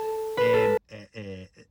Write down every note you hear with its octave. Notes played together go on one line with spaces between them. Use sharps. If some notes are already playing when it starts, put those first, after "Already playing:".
Already playing: A4
B4
A4